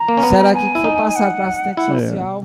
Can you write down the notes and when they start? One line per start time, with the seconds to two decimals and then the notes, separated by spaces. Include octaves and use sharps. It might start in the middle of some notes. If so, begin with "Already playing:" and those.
Already playing: A#5
0.08 A#3
0.17 C#4
0.23 B3
0.54 G#5
0.75 E4
0.84 D#4
1.07 G#5
1.16 F#5
1.77 E4 F#5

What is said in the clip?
Será que foi passado para assistente é. social, é.